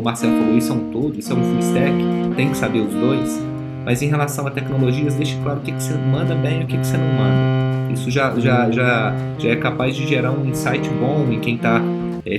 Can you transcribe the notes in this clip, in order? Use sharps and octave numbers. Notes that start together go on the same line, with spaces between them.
A#3 D#4
F3 A#3
G3 C4
A#3 D#4
C3
C3
C3
C3
A#2
C3
D#3
D#3
D#3 G3
F3 A#3